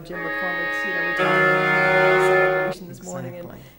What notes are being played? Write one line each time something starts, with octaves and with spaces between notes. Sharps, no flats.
D#4 G#4 C#5
D#3 F#3 F4